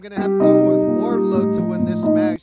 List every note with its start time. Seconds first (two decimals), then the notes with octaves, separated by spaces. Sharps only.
0.17 G3 G4
0.40 C3 D#4
0.63 G3
0.87 A#2
1.10 G3
1.34 A2
1.57 F3
1.79 A2
2.03 A#2 D#4